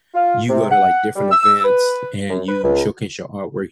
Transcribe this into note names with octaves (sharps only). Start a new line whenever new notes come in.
F4
C3
F#5
G3
E6
B4
F#2
B4
C#2